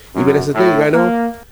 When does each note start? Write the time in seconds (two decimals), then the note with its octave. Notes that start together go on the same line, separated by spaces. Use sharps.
0.15 F#2
0.55 A2
0.94 A#3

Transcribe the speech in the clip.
y Berazategui ganó,